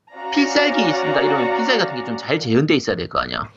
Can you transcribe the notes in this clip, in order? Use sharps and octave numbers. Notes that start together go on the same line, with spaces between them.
C#4 F#4 D5 F5 A#5